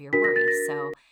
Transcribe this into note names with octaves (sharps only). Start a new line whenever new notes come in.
D4 F#4 A#4 B6
A#6
A6
A#6